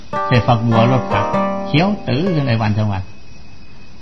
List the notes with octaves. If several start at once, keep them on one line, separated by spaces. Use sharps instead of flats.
D4 G4
G3 C#4 F4
A#3 C4 D#4 D5
G3 D5
C#5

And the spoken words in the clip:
ใส่ฝักบัวรดผักเขี้ยวตื้อในวันจังหวัด